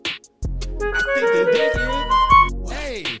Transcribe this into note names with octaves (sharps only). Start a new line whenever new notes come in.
G#4
F#6
C#5
A#4
B4
D#5
F#6
B5
C6
C#6